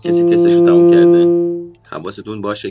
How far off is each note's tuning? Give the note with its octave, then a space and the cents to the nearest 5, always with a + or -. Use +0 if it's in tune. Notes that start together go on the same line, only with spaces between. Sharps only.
F3 -25